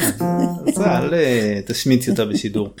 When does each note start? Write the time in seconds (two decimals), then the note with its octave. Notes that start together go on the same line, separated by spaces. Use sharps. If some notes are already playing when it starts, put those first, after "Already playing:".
0.20 F3
0.76 F#3
0.85 F3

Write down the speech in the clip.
זה עזרה, אל אה, תשמיצי אותה בשידור.